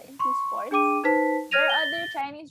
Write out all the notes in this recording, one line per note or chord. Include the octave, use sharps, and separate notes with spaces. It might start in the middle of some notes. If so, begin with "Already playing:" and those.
C6 C#6
D4 G#4 G5 D6 D#7
D#4 B4 C5 A5 B6
C#5 F6 G#6 A#6 D#7 F7
A6 A#6 G7